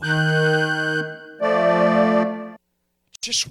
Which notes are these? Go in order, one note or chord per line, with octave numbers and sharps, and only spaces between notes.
D#3 F#6 G6
F3 A3 D5